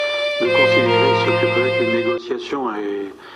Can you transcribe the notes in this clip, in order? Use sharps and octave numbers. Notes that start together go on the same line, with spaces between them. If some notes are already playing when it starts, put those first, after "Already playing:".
Already playing: D5
A2 F3 C5
A#4
C5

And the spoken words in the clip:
de considérer ce que peut être une négociation et,